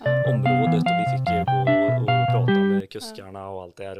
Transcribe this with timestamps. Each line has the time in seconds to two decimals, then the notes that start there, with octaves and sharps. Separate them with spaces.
0.06 C3 D5
0.26 C3
0.46 B3 F5
0.67 E3
0.86 F3 F5
1.06 C3
1.27 F2 F5
1.47 C3 G5
1.67 D4 E5
1.88 B2
2.08 B2 F5
2.28 B2
2.48 G3 G4